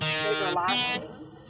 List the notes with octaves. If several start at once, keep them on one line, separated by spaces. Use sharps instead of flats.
D#3
B3